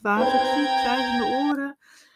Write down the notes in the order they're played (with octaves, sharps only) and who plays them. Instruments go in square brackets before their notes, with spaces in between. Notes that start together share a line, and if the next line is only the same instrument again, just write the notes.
[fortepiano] C4 B4 [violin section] G5 A#5 G#6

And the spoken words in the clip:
wazig ziet, zuizende oren.